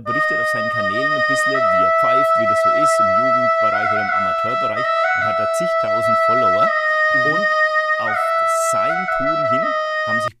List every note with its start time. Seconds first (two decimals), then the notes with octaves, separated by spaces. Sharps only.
0.07 D#5
1.54 E5
3.74 F#5
3.85 E5
3.96 F#5
4.11 E5
4.48 E5
4.76 D#5
4.84 E5
5.04 F#5
5.21 E5
6.68 D#5
8.07 F#5
8.16 E5
8.90 F#5
9.08 E5
9.25 E5
9.43 E5
9.62 D#5